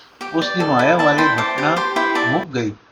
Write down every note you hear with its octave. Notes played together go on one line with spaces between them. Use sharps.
G4 G5
D5
A4
E4
D5 E5 A5
E4 G5 C6
C5 A5 D6
G4
G4 G5 C6
E4 G5 C6
D5 E5 A5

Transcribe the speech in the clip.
ਉਸ ਦੀ ਮਾਇਆ ਵਾਲੀ ਭਟਕਣਾ ਮੁੱਕ ਗਈ।